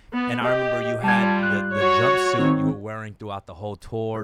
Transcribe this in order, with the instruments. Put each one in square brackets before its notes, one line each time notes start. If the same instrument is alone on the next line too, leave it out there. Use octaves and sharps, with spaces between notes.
[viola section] B3
[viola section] G4 [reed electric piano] D#5
[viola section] G3 F4 [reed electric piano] A5 G#6
[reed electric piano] F#6
[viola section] F#4 C#5
[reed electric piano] D#3 C4 D#4